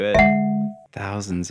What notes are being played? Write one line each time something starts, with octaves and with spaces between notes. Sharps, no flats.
D3 G#3 E5 F#5